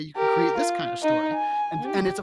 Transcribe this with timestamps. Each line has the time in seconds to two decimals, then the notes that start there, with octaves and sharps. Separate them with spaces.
0.17 G4 A#4
0.58 F4
1.02 D#4 D#5
1.34 G#5
1.84 G4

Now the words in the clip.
you can create this kind of story. And mm-hmm. and it's a